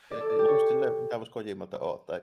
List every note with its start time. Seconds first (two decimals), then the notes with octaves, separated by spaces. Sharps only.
0.11 D5
0.20 A4
0.30 D5
0.39 G4
0.48 C#5